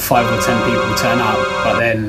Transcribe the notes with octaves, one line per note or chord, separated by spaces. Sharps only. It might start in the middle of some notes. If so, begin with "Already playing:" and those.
F#3 G3 C5 C#6 D#6 F6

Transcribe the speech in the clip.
five or ten people turn up, but then